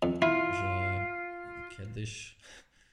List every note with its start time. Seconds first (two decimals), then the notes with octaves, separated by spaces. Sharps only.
0.03 F2
0.22 E4 F4